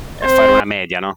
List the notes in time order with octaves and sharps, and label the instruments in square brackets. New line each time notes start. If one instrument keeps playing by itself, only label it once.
[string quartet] C4 [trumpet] C5